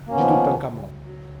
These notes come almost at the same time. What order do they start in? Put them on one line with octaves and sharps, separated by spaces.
A#3 C#4 B3 F3 D#3